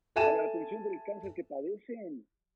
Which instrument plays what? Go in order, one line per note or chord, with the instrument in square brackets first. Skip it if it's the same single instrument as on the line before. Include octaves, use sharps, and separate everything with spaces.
[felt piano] A4 E5 G#5 A5 D#7 E7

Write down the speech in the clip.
para la atención del cáncer que padecen.